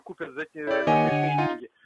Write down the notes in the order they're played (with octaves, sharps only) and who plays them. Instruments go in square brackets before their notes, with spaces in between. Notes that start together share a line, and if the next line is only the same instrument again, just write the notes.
[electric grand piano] E4 D5 [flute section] A4 C#5 [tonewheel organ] G5
[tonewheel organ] D#3 A#3 [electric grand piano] G4 C#5 D#5 [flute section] F#5 G#5
[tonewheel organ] D3
[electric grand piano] D#4 F4